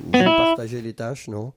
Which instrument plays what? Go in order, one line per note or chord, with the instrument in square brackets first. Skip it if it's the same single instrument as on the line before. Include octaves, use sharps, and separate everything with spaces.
[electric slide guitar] B3
F#3
E4